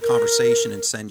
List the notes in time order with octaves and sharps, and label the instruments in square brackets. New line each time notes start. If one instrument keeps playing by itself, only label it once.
[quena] A#4